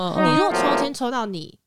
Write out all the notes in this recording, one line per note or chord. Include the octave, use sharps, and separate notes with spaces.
D#4
E2 A2 F3 F#3 A#3